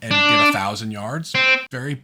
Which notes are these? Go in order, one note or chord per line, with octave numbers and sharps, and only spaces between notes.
D4
C4